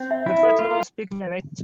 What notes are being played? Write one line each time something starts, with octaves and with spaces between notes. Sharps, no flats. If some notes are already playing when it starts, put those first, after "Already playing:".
Already playing: C4
E5
E4 E5
A4
F4 A4